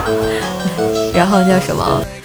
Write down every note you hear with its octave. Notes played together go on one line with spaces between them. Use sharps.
A2 G5
G5
F#3 G#5
G5
A2 F#5
E5
F#3 E5
F5
C#2
C#3 E3